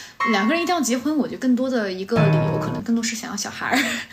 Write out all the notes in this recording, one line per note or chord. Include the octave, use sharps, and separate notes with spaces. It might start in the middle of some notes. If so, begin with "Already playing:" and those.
C6 C#6 E6 A#6 C7
B1 A#2 D#3 G#3 A4 G#5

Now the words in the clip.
两个人一定要结婚，我觉得更多的一个理由，可能更多是想要小孩儿。